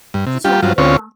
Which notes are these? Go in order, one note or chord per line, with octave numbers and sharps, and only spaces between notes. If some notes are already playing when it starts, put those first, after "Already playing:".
G2
C3
G3 F4 G4
G2 F#3 F4
D2 C4 C#4 F4 C#5